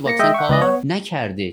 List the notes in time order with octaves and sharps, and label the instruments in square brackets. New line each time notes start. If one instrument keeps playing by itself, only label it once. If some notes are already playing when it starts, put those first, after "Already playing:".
[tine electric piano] A#3 A#6 C#7
[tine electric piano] G#3 D#5 [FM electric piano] E5 G5
[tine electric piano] F#5 C#6
[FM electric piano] C#2 [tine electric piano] B4 D5 D#5
[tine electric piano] B3 [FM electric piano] C#5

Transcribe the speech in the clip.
واکسن کار نکرده.